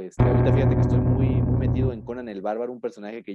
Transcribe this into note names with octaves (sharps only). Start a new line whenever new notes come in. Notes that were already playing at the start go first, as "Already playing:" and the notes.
F1 A#1 B2